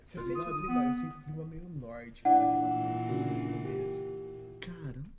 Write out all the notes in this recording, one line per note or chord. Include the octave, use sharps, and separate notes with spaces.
F4
D#6
D#6
B3
A#2 E3 D4 E4 D5 F#5
C#3 D4 F#4
G4